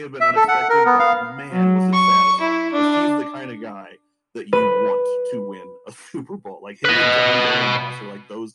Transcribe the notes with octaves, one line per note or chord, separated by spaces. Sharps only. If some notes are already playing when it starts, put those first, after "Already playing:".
E5
A4
F#5
A#4
B3
F5
F#3
C#6
E4
D4
B4
B4 D#5